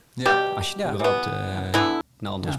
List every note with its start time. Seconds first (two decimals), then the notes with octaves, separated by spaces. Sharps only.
0.26 B2 G3 B3 G4
1.00 E3 B3
1.74 D3 E3 F3 B3 E4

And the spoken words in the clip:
Ja. Als je Ja. überhaupt eh, naar andere Ja.